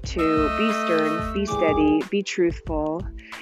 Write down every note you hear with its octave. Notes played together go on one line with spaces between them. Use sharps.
A3 D#5 E6
E3 G3 G#4 D6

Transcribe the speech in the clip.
to be stern, be steady, be truthful.